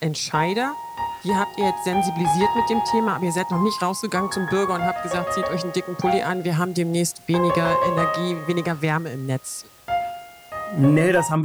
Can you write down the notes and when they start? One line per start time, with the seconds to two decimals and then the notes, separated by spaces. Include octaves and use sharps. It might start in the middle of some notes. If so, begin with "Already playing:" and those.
0.34 A#5
0.97 A#5
1.29 A#5
1.61 G#5
1.93 G5
2.25 G#5
2.41 A#5
2.56 A#5
2.73 G#5
2.88 A#5
3.52 C6
4.15 C#6
4.31 G#6
4.48 G#6
4.63 C#6
4.79 F5
4.96 D#5
5.11 C#5
5.27 D#5
5.43 C#5
6.02 G5
6.06 F5
7.34 C5
7.50 C#5
7.65 C5
7.82 C#5
7.97 D#5
9.88 F5
10.52 D#5
10.84 C#5
11.16 A#5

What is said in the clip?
Entscheider die habt ihr jetzt sensibilisiert mit dem Thema, aber ihr seid noch nicht rausgegangen zum Bürger und habt gesagt, zieht euch einen dicken Pulli an, wir haben demnächst weniger Energie, weniger Wärme im Netz. Nee, das haben